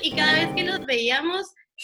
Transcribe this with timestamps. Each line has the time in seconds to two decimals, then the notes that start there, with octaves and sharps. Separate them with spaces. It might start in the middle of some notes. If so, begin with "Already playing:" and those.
0.11 D#3 G3 C4 D#4
0.31 D3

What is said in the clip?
Y cada vez que los veíamos,